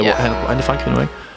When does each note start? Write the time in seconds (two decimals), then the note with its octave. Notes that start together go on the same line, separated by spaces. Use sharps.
0.11 B1 F#2 E4 F#4 G#4 A#4 E5